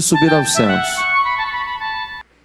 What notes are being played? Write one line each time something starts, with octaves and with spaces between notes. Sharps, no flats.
A5
G5
E5
F#5
C#6
B5
A5
C#6
B5
B5
A5